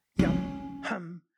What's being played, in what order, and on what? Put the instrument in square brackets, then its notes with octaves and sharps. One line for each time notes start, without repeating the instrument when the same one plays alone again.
[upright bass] C#4